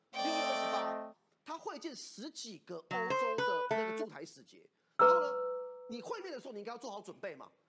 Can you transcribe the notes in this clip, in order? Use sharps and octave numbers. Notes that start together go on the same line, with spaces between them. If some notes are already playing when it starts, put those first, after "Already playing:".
A3 C4 D5 D#5 G5
F#3
C5
B4
A3
B4 A#5 D6 E6